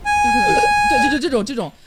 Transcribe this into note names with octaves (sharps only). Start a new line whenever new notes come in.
G#5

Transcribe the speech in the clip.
就是可能对，就是这种这种，